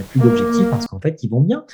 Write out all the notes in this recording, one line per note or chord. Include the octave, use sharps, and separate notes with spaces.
A#3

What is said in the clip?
a plus d'objectifs parce qu'en fait, ils vont bien.